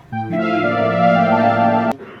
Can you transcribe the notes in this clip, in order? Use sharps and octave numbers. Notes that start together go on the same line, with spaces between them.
A2 G5
F3 E5
F5
A2
A#3 D5
D5
A2
E5
F3 F5
A2 G5
A#3 A5
A2 G5
F3 F5